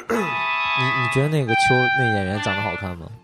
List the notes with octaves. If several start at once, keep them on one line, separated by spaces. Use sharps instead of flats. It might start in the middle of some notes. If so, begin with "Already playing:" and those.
E5 G#5 A5 B5 C#6 D#6
G5
D4